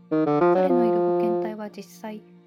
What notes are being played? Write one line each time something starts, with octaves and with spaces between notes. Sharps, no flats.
D#3
D3
F3
F#3
F3